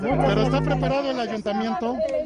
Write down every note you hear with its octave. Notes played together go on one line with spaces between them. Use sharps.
G#1